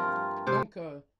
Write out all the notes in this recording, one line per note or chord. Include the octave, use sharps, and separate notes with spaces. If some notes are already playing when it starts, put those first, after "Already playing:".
Already playing: G2 F3 A3 C4 F4 A#4
C3 C5